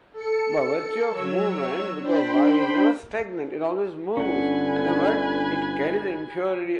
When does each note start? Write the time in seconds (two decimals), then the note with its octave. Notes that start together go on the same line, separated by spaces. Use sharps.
0.12 A4 C#7
1.08 F#3 C#5 E6
1.99 D4 C5 G5 B5
4.17 G1 D3 C#4 B4 F#5 G#5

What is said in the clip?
by virtue of movement, because Vayu is never stagnant, it always moves, and therefore it carries the impurity